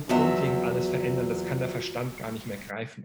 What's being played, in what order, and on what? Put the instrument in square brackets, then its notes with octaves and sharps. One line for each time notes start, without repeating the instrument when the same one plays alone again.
[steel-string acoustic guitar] E2 F3 F#3 E5